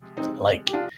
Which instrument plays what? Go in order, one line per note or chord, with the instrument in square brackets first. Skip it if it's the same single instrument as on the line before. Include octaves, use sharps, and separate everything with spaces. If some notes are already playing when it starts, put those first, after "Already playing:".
Already playing: [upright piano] C3 F3 G#3
[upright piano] C3 F3 G#3 [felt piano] C4 D#4
[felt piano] G4
D4 F4